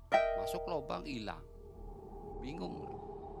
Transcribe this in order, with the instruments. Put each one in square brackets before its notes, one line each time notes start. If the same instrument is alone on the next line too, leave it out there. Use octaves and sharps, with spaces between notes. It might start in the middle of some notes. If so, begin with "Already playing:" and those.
[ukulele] A#4 D#5 E5 G5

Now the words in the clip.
Masuk lubang hilang. Bingung.